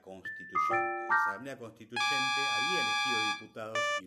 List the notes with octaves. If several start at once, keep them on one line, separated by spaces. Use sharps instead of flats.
A6
D6 D#6 C7
F4 D5 G5 E6 A6 D7
A5 A#5 D6 F6 G6 A#6
G#5 D6
D5